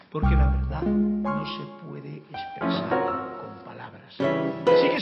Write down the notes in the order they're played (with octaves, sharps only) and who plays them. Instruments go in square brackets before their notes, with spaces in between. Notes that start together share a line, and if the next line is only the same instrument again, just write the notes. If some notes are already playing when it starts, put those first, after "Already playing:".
[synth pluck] C2 G5 C#6 D6 F6
G#3 F4
C#5 G#5 C6 C#6 F6
[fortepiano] G5
F3 A3 C#4 E4 F4
G#1
C4 F4 F#4 A#4 C#5
E6
[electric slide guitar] C#3 E3 [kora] G3 C#4 E5
[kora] D#3 F3 C4 [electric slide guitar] F4 G4 G#4 [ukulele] B4